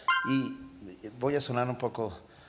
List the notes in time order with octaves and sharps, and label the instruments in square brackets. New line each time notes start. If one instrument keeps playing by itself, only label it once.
[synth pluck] C6 F6 G6